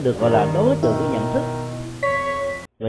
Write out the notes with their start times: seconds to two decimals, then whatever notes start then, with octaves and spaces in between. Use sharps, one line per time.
0.17 G2 D#3 G3
0.83 B2 D#3 E4
2.03 F2 C#5 B6